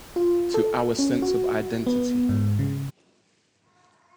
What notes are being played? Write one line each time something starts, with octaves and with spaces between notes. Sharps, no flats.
F4
A4
C#4
F#4
B3
G#2
C#3